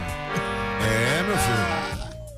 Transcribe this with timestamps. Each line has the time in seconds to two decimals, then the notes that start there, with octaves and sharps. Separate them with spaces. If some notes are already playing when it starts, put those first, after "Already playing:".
Already playing: D3 B3
0.27 A#2 G3 A#3 C#4 G4
1.42 F4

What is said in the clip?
É. É, meu filho.